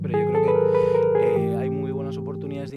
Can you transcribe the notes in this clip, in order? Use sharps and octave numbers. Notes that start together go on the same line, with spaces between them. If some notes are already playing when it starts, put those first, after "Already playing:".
Already playing: G#2 D#3 F#3
G#4
A4
B4
A#4
B4
A#4
G#4
G#2 E3 A3 G4